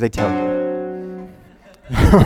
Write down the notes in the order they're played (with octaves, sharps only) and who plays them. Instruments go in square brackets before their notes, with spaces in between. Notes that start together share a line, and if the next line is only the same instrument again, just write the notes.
[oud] F#3 C4 D4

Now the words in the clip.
they tell you.